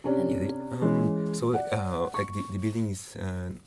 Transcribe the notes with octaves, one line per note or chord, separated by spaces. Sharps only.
C3 C#4 D4
E3 G#3 C#4
D5 F#5
C#6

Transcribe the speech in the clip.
and Yeah, the- um, so uh, like the, the building is uh,